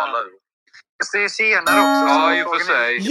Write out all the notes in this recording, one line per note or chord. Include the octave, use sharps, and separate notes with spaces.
C#4 D#5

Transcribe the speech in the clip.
balla ur. Jag ser senare också. Ja, i och för är- sig.